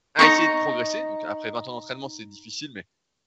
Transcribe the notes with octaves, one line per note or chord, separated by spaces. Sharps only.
D#4 C5 A#5 C#6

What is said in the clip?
à essayer de progresser. Donc après 20 ans d'entraînement, c'est difficile, mais